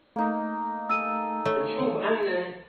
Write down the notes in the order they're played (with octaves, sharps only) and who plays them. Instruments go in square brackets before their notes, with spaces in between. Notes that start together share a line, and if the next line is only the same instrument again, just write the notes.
[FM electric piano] A3 [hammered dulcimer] A#3 D#4
[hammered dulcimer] G#4 A4 [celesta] E6 D#7
[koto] A3 [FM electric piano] C#5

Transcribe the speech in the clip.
نشوف أن